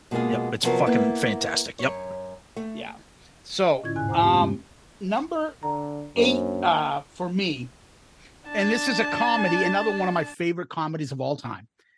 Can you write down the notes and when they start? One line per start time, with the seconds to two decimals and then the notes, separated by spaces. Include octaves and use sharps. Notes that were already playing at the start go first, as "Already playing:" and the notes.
0.11 B2 G#3 A#3 F4 G#4
0.63 C3 F3 F#3 B3 A#4
0.86 A#3 B3 E4 B4
1.79 F#2 C#5
2.56 A3
3.68 D#5
3.84 A2 D3 C#4 E4 F4 G#6
3.96 E2 G#2 C3 G#5 F#6
4.08 C5 F#5 G#5 A#5 D6 D#6
4.22 G2 A3 C4 G4
4.34 C3 G3 G#3 B3 C#4
5.63 D3 A#5
6.16 F#2 A#3 D4 C5
8.48 D4 A5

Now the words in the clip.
Yep. It's fucking fantastic. Yep. Yeah. So, um, number eight, uh, for me, and this is a comedy, another one of my favorite comedies of all time.